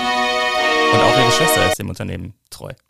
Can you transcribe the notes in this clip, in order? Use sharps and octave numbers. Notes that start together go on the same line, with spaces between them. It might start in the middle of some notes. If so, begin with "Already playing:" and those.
Already playing: B3 F#4 D#5 F#5
A#3 D#4 F#4
D#5 F#5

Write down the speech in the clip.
Und auch ihre Schwester ist dem Unternehmen treu.